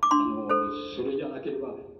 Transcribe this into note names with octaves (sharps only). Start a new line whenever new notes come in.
D6
D4 C6
A4 C5